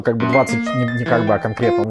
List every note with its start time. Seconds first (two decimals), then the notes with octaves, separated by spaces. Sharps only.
0.20 F#2
0.33 C7
0.49 A#3
0.66 D#5
0.88 A6
1.06 E3
1.27 G5
1.63 F4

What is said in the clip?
как бы 20, не, не как бы, а конкретно, он